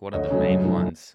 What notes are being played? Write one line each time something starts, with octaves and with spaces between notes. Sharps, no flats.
D2 C#5 D#5
C#3 F#3 A3
F#2
C#3 F3 A3